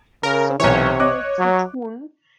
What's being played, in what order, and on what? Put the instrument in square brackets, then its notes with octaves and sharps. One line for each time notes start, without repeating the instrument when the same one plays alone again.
[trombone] C#3 [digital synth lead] A#4
[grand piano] B1 E3 [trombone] C3 [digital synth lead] C#5
[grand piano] D#5 D6 F#6
[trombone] F#3